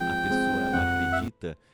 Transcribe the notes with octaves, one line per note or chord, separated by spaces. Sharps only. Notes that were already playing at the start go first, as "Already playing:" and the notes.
Already playing: F3 G#3 C4 G5
G#3 C4
F2 F#5
E5